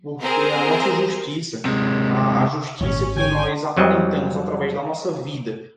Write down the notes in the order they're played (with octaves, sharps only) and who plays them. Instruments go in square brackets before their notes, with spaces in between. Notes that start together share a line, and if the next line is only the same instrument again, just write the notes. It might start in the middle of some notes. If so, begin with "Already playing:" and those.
[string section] C4 G#4 A#4 C5 A#5
[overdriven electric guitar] C3 G#3
[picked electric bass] D#1 G#1 [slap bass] A#2 D#3 G3 [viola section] C#4 C#5
[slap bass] D3 [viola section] C#5 G5 G#5
[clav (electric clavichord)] F2 F#3 G3 C4 D#5